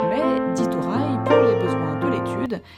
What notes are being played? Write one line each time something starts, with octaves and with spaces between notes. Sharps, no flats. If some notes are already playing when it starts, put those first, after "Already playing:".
Already playing: A3 A4 C5
C4
F3
A2
C5
A3 A#4 D5
C4
F3